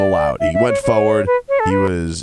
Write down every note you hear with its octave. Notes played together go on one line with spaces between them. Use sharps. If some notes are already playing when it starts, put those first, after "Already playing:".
Already playing: D5
E5
E5
C#5
C#5
B4
C#5
A4
B4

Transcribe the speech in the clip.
allow it. He went forward. He was